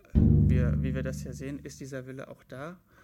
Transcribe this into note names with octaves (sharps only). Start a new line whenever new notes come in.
D2 G2 A#2